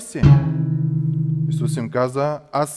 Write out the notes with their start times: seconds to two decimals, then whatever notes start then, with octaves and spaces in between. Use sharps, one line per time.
0.23 C3 D#3 E3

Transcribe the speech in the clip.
си? Исус им каза, аз